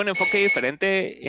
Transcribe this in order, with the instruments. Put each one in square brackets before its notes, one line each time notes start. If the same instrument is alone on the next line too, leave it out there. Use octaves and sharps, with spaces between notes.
[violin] C#7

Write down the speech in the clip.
un enfoque diferente